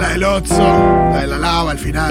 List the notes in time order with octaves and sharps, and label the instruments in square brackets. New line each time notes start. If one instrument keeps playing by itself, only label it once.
[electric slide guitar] E2 [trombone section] E3 D#4 G4 [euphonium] G3 [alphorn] F4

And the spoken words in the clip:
La del Otso. La de la lava al final.